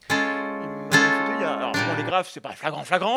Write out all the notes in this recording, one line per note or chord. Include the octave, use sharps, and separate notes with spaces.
G#3 C#4 F4 A4
G#3 C#4 F4 A4
A#2 G3 A#3 D4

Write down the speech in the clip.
il m'a réfuté. Il y alors, bon, les graphes, c'est pas flagrant, flagrant.